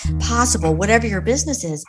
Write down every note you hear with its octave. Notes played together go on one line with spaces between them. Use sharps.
D#2 D#3